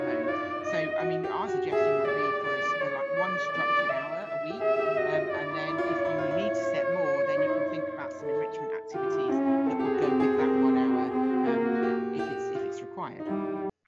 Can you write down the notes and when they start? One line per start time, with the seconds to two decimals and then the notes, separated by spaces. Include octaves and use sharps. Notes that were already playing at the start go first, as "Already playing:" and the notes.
Already playing: D#4 F4 F#4 C#5
0.09 E4
0.28 F4 D5
0.64 D#5
0.99 F#4
1.24 G4
1.48 F#4
1.72 G#4 E5
2.08 D5
2.45 D5
2.81 C#5
3.16 D5
3.53 D5
3.89 E5
4.25 E5
4.50 G4
4.61 G#4 E5
4.79 G4
4.96 F#4 D#5
5.15 F4
5.33 E4 D5
5.51 E4
5.69 E4
5.78 F4
5.87 E4
6.05 E4 C#5
6.18 F4
6.31 E4
6.78 F4
7.37 D#4
7.49 E4
8.21 A4
8.94 F4 G4
9.06 F4
9.12 E4
9.30 C#4 E4
9.48 E4
9.66 C4 A4
9.79 G4
9.84 G#4
9.93 F#4
10.02 C4 G4
10.20 G#4
10.38 C4 A#4
10.88 F#4
10.99 G4
11.10 C4 G#4
11.29 F#4
11.46 A#3 F4
11.65 F#4
11.75 F#4
11.83 G4
12.19 G4
12.55 F4
13.19 D#4
13.27 G3 E4